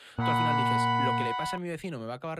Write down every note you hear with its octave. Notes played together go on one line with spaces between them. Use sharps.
A#2 F#5 B5